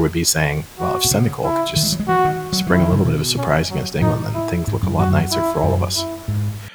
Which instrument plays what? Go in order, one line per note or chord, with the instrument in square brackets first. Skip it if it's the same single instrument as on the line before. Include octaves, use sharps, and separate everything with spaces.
[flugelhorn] F#4
[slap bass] B2
C#3
[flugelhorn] E4
[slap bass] D#3
G#3
F#3
G#3
[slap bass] E3 [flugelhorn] F#4
[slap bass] D#3
F#3
E3
[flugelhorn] E4
[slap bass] D#3
C#3
B2
[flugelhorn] C#4
F#3
[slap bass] A2 [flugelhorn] D#4
[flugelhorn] E4
[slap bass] G#2
F#2
[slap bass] F#2 [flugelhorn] F#4
[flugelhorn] E4
[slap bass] F#2
[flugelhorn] E4
[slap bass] G#2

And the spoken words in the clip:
would be saying, "Well, if Senegal could just spring a little bit of a surprise against England, then things look a lot nicer for all of us." Uh,